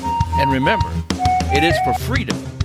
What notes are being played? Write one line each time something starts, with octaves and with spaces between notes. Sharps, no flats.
A#5
A#5
A#5
F#5
G5
D#5
F#5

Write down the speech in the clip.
And remember, it is for freedom